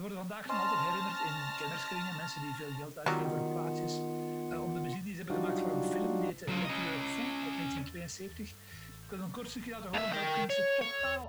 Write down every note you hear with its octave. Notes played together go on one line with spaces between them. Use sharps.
C#4 C5 D#5 A5 F6 A#6
D#3 F#3 G3 B3 F4 F#5
F#3 G3 D4 D#4 F4 F#4
F#3 F4
C#4 D#5
D#2 E5
A#4 G5
C#5
C#5